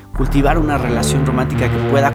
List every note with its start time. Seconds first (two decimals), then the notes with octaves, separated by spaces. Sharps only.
0.14 D1
0.75 D2
1.54 A#2